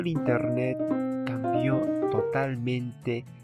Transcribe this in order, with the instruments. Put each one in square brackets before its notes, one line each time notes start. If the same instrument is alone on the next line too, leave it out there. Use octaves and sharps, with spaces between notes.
[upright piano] C4
D#4
D#4
D#4
C4
F4
D#4
D#4
D#4
G4
A#4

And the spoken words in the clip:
el Internet cambió totalmente